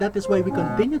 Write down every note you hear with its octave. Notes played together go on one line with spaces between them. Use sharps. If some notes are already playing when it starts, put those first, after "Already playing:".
C5
A2
B2 C#4
G#3